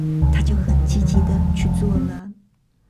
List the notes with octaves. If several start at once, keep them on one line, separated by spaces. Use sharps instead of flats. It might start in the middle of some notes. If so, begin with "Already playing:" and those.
Already playing: D#3
C#2 C3
G#3
F#3
C#2 C3 F3
D#3
F3
D#3 F#3
F1 D#2 C#3 F3 G#3
F1 D#2 C#3
C4